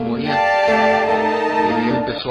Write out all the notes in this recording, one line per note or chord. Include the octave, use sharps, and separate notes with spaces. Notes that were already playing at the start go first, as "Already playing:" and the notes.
Already playing: G3 A3 A#3
G4 D5 F5 A5
A3
A3 D#4 A#4 D#5 A5
A3
A#3
D4